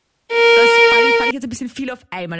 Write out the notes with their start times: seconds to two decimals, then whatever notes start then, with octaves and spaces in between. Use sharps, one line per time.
0.33 A#4